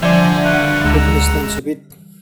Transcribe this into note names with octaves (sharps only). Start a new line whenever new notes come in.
D3 F3 C5 D5 E5 G#5
F#4 B4 F5 F#5
D2 G#3 F#5 A#5 E6